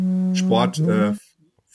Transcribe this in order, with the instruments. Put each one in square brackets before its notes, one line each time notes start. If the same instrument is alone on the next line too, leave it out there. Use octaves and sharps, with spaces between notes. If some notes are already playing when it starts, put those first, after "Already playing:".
Already playing: [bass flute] F#3
D#3
F3
F#3
G#3